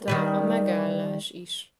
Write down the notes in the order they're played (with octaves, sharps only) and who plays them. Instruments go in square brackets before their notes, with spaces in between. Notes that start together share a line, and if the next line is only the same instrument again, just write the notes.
[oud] D#3 G3 B4